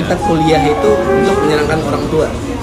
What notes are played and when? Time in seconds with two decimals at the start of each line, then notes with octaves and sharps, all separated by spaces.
0.21 G#5
0.36 G#5
0.49 G5
0.63 F#5
0.77 C#5
1.06 G4
1.34 G#4
1.48 A4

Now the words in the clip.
kita kuliah itu untuk menyenangkan orang tua?